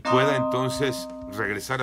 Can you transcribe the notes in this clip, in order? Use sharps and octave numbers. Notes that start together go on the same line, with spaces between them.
C4 D#5 A#5 C6 D#6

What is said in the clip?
pueda entonces regresar